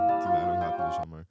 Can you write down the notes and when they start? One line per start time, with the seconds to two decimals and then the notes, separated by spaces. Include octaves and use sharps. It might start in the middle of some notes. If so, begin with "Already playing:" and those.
Already playing: A#3 E4 F5
0.09 G3 A5
0.26 F4
0.44 F4
0.61 G3 G5
0.79 C#4